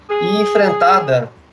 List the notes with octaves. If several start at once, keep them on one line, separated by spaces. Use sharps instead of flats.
G#4